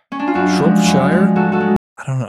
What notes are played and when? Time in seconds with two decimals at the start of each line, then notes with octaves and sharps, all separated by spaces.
0.12 C#4
0.19 D4
0.28 F4
0.35 F#2 D4 F#4
0.60 F3 G#3
0.86 F#2
1.11 F3 G#3
1.36 G#2 F#4 A4
1.52 F#4 A4
1.60 G#3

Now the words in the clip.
Shropshire. I don't know.